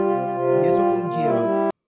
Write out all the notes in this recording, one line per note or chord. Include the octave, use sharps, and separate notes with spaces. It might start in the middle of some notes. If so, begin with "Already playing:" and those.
Already playing: G3 F4
C3
C3
G3
G3
A#2
A#2
G3 E4
G3